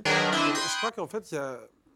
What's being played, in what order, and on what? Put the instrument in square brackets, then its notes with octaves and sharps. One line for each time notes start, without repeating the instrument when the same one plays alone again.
[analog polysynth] D#3 F#3 D4 G#4 A#4 B4
C4 D4 E4 D#5 E5
G5 B5 C6 D#6 F#6 G#6